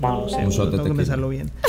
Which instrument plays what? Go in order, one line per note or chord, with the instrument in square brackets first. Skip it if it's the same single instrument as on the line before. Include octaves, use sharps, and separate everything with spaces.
[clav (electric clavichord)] B2 [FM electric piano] G3
[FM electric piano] G#3
G3
[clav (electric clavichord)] C4
[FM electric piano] G#3
G3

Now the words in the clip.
No, no sé. Un no shot de tengo que pensarlo bien.